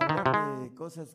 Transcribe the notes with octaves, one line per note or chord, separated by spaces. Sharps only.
E4
D#3
G3
C3
G#3